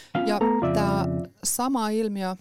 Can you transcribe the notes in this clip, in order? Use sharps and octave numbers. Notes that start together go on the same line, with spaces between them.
B3 C#4 F4 F5
A3 B3 A4 A#5
F2 C#3 F4 D5 E5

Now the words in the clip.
Ja tämä sama ilmiö